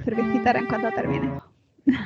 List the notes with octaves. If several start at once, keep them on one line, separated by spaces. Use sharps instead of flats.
A3 G4
G4
E2 C#3